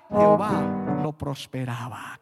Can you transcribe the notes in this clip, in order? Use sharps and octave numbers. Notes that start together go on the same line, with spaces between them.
G#1 G#2 D#3 F#3 G#3 B3
G2 D#3 G3 B3
D3 F#3 B3